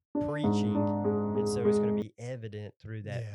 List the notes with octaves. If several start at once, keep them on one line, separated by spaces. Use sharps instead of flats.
D4
G#2
D4
G#3
G#3
G#3